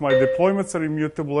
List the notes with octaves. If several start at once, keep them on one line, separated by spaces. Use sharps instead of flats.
C5